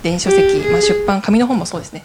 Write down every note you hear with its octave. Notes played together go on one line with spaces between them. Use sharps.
G4
G#4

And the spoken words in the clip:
電子書籍、まあ、出版紙の本もそうですね。